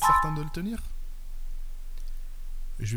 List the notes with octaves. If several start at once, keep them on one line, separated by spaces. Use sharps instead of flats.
G#5 A5 B5 C6 E6 A6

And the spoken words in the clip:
certain de le tenir. Je